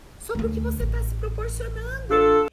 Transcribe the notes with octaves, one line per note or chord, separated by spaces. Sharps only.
D2 C#4
A1
D4 F4 A4